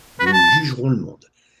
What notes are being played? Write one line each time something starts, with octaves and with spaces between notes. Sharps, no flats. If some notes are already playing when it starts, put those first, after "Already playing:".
B4
F#4
A5